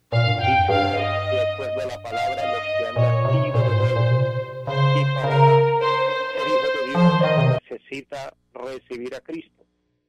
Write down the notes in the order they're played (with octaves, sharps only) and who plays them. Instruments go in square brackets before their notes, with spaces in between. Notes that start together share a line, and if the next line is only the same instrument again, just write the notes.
[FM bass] A#2 [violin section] F5
[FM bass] G2
[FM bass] F2 [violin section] G5
[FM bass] G2
[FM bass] G2 [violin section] F5
[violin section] D#5
F5
D#5
[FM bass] A#2 [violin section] C#5
[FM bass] C3 [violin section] C#5
[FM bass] A#2 [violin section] C5
[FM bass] G#2
A#2
A#2
C3
[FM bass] C#3 [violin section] C5
[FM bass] C#3 [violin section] A#4
[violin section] C5
C5
C5
[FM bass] F3 [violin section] C5
[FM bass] D#3
[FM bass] D#3 [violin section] D#5
[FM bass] C3